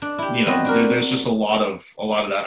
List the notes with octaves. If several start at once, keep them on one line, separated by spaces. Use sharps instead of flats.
D4
E4 G4
G3 B3 C4 F#4 D#5
D4 F#4 A#4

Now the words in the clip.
you know, there, there's just a lot of a lot of that.